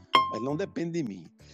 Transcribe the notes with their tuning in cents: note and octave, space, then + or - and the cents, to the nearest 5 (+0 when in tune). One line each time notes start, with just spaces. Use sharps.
C6 +20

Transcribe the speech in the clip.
mas não depende de mim.